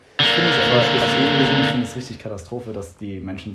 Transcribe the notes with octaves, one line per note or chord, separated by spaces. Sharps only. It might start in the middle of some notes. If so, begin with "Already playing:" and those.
D3 A#3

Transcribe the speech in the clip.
Ich finde es aber, das also ich persönlich finde es richtig Katastrophe, dass die Menschen